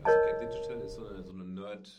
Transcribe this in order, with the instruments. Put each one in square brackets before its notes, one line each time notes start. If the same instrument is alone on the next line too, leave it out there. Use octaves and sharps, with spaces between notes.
[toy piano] A#4 C#5 D#5 A5